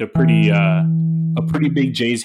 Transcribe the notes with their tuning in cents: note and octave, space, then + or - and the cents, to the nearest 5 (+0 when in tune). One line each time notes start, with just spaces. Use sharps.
E3 -25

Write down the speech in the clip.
a pretty uh, a pretty big Jays